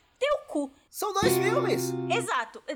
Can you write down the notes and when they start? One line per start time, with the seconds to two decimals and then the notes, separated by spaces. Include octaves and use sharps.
1.22 C3 F4 F#4